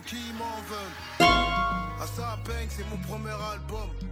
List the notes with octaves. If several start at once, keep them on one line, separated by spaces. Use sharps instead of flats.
F5 C6 C#6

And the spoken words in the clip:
qui m'en veulent. À sa c'est mon premier album.